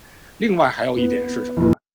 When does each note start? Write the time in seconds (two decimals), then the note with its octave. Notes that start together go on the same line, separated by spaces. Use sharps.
0.97 B3
1.57 F1 A#2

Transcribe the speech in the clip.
另外还有一点是什么呢？